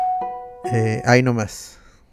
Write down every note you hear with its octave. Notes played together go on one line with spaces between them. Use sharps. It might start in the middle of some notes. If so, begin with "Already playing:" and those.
Already playing: F#5
B4
F#4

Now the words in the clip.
eh, ahí nomás.